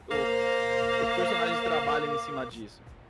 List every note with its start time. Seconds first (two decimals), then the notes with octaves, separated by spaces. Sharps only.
0.11 A#3 C5
1.88 D6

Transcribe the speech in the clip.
O, os personagens trabalham em cima disso.